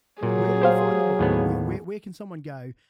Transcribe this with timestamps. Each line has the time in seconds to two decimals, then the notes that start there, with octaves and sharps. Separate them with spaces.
0.23 A#2 F#3 G#4
0.61 G4 C5 F5
1.19 D#2 A2 B3